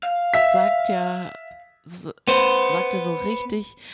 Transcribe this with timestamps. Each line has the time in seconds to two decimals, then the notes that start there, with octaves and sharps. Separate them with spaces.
0.03 F5
0.34 E5 B6
2.28 B3 C5